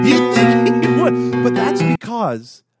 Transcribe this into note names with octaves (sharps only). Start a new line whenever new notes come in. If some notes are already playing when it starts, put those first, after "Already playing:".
Already playing: B2
B3
B2 A#3
B2
B2
G3
E3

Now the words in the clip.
You'd think he would, but that's because